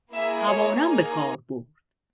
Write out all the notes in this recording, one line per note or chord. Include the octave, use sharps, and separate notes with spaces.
A#3 E4 G#4 E5
C#5
A#3 D#4 G#4